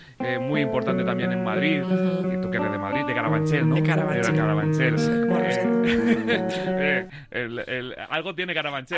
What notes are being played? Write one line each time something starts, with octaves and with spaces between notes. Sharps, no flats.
C4
A3
F#3
F#3
F#3
F#3
F#3
D4
D4
D#3
D#3
F#3
D#3
D#3
A#3
F#3
A#3
A2
F#3
F#3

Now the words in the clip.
eh, muy importante también en Madrid. que tú que eres de Madrid, de Carabanchel, ¿no? De Carabanchel. De Carabanchel. Soy como Rosendo. algo tiene Carabanchel.